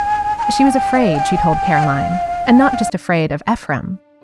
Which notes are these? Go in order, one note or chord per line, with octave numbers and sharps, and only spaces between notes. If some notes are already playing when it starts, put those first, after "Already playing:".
Already playing: G#5
A#5
G#5
G5
D#5
G#5
G5
G#5
G5
F5
G#5
G5
G5
F5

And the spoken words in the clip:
She was afraid, she told Caroline, and not just afraid of Ephraim.